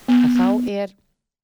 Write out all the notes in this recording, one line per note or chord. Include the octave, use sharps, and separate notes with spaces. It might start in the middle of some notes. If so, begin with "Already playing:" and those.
B3
B3